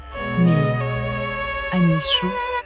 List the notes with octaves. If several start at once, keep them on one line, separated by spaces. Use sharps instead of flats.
B2 G#3 B3 C#5
D#5
C#5
B4